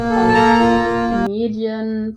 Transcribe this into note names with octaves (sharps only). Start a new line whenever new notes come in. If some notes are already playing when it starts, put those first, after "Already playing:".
Already playing: A#3
A4
A5
A#3 A#5
F4
A#3
A#3